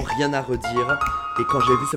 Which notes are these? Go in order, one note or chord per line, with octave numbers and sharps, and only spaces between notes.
A5
F5
C#6
F6
D#6
D#6
C#6
D#6
C#6
C6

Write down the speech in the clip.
rien à redire. Et quand j'ai vu ce